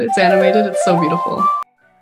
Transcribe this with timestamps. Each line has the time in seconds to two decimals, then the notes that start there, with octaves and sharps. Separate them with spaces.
0.08 G5
0.20 F5
0.31 D5
0.41 C5
0.53 F5
0.73 D5
0.81 F5
0.89 G5
0.98 C6
1.38 D6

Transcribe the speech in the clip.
It's animated. It's so beautiful.